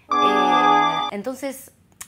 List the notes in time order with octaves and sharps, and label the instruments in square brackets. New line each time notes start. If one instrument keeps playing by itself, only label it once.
[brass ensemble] B3 D4 G#4 [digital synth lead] D6